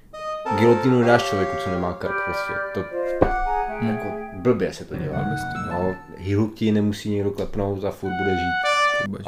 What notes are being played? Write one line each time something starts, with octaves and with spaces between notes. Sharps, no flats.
D#5 D#6
C4 A4 A#4 A5
G4 C#5 F5
G4 D5 B5 F6
D5
F4 C5 D#5
F#5 D6
G#4 G#5 A#5
A3 G#4 E5 G5
F#1 D2 G2 D3 F#3 C4
D#2 D#3 F#5
F1
A#3 E6
A5
F#5
D5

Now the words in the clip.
gilotinu nedáš člověku, co nemá krk, prostě. To Hmm. jako blbě se to dělá. Blbě se to dělá. No, hýlu ti nemusí někdo klepnout a furt bude žít. Furt bude žít.